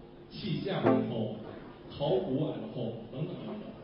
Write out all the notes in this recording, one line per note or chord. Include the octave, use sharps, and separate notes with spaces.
A#2 F3 A3 C4 G4